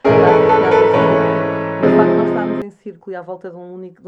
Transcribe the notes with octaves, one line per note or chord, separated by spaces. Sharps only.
G#2 E3 A3 C#4 G#4 A#4
A4 B4
A4 B4
A#4
A4 B4
G#2 E3 A3 C#4 B4 C#5
C3 F3 G#3 C4 D#4